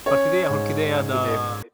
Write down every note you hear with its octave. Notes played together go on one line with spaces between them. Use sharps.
C#4 C#5
G#2